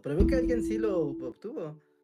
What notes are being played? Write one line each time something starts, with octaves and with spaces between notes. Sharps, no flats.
E4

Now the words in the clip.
Pero veo que alguien sí lo obtuvo.